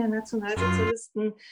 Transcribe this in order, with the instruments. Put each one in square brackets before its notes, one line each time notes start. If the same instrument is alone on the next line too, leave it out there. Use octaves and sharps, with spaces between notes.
[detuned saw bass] F#2 [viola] F4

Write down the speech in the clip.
der Nationalsozialisten